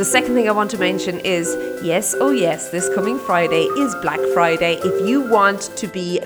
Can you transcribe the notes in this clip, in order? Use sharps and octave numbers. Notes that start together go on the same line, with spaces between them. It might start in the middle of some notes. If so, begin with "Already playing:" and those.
Already playing: F6
D#4 F#4 B4
D#4 F#4 B4
D#4 F#4 B4 F#6
G4 C5 F#6
G4 C5 F#6
C#6
C#6
G4 C5 D6
D#6
F6
G4 C5 E6
F6
G4 A#4 C#5 E6
E6
F6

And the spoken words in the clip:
the second thing I want to mention is yes, oh yes, this coming Friday is Black Friday. If you want to be